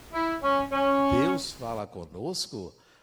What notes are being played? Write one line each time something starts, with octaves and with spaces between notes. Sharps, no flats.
E4
C#4
C#4